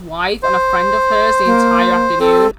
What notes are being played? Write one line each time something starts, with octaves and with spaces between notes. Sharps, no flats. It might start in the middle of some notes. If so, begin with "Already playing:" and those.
C5
A#3
C4 A4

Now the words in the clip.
wife and a friend of hers the entire afternoon,